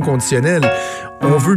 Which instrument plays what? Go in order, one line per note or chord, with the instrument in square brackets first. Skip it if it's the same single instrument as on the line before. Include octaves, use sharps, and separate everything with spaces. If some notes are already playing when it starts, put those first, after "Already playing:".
[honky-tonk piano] F2
[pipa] A#3 F#4 C#5 [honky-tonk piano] E7
[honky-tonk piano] C#2 D#3 C#6